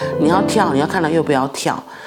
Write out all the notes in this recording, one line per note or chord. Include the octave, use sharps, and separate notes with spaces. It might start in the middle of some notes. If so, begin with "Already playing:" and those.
Already playing: F2 D3 C5
B4
F2
D4
E4
G3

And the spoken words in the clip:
你要跳，你要看他要不要跳。